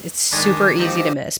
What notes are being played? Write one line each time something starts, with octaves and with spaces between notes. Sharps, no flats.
D#3 G#3 D4 G#4 B4
F3 C4 D#4 G4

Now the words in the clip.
It's super easy to miss.